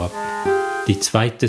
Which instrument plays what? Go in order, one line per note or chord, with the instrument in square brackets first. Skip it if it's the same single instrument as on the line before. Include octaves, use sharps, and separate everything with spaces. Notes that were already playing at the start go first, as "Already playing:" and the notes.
[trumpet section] G#3 A5
[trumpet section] F4 G#4 G5 [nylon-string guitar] G4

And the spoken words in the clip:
ab. Die zweite